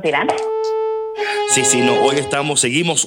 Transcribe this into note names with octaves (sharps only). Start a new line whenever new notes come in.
A4
G#4
C3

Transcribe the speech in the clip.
dirán. Sí, sí, no, hoy estamos, seguimos